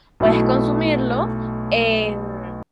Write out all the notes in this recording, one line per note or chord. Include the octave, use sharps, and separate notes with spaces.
B1 B2 F#3 A3 E4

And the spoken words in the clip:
puedes consumirlo em,